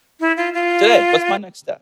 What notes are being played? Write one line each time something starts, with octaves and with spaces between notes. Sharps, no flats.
E4
F4
F4